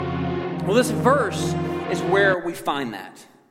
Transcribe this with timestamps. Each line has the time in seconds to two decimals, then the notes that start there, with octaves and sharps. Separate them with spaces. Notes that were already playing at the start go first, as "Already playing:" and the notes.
Already playing: F2 C#3 F4 F#4
0.40 F2 D#3
1.29 F4
1.74 F#4